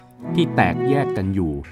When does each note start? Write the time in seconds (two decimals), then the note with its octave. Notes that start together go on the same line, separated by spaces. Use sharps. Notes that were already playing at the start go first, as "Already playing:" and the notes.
0.22 B2 E3 A3
0.74 F#4